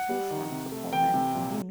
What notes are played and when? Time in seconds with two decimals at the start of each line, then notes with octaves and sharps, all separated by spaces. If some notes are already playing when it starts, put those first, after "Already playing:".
Already playing: F#5
0.09 G3
0.30 D#3
0.51 C3
0.72 A3
0.93 E3 G5
1.14 C3
1.35 A#2